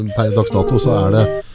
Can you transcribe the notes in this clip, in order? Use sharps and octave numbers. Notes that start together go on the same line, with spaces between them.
D#5
C#5
B4
A#4
A#3 G#4
G4
D#3 B4
D#3
G4 D#5